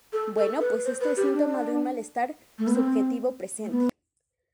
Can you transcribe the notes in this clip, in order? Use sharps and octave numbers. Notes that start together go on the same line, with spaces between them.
A4
A4
B4
C5
B4
G4
D4
A3
B3
C4
A3
B3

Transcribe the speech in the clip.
Bueno, pues esto es síntoma de un malestar subjetivo presente.